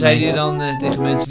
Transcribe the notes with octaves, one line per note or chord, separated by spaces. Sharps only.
G#2 C3 E3
F#4
A5
F#2 B2 E3 F3 G3 C#4
B3 E4 G#4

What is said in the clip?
zei je dan eh, tegen mensen